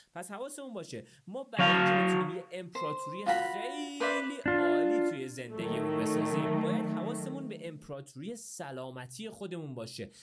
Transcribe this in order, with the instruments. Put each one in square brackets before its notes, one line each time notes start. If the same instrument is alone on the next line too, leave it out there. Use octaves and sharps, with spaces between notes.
[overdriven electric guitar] F#3 F5
[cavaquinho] C5
F4 F#4 B5
B4 C5 D5 E5
[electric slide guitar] D4 F4
[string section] D#3 F#3 A3